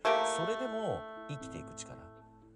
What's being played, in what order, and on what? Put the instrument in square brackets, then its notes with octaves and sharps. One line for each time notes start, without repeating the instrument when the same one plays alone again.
[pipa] A3 A#3 G4 A#4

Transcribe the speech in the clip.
それでも生きていく力。